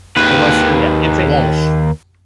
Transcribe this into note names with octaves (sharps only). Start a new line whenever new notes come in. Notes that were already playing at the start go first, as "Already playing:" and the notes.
D#2 B4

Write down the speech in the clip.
Unless you're Yeah, it's a Walsh.